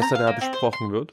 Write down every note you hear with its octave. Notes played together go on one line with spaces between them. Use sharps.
A#5
F5
A#3
C4
C5
C6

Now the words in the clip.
was da da besprochen wird.